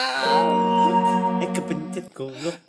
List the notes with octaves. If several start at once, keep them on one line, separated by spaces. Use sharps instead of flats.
F#3 A#3 A#4 C#5 A#5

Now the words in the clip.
Eh kepencet goblok.